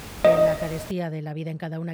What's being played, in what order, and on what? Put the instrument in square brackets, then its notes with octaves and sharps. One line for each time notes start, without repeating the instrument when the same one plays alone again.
[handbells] D#5